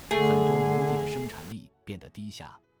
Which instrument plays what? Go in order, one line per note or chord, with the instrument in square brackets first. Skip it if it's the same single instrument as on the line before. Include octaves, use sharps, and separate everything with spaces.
[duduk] D3 [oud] A3 [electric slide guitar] G#4